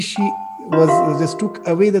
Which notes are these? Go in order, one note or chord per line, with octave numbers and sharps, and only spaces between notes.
G5 A5
D4 F4 B4 D#5 A#5 C6
F4 G4 A#4 E5 F5 C6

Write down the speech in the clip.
she was just took away the